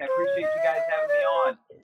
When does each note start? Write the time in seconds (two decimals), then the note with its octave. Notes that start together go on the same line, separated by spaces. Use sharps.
0.07 C5
0.24 C#5
0.41 D#5
0.58 E5
0.75 E5
0.91 D#5
1.08 D5
1.21 C#5
1.35 C5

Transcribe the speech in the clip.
I appreciate you guys having me on.